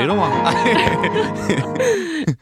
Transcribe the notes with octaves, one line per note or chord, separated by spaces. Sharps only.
G#2 G#5
B5
F3 A#3 A#5
G#2 A#5
F3 A#3 A#5
G#2 B5
D#3 A#3
G#2
D#3 A#3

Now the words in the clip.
ved du mig?